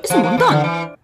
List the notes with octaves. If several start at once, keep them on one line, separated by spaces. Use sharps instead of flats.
F3
F3
E3
D3
E3